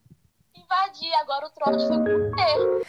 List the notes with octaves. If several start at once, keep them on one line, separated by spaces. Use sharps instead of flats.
A#3 C4 G4 C#5 D#5
A#3 D#4 D#5
G2 G#4 G#6
D#2 G#2
C#6
F#4 A4 A#4 C5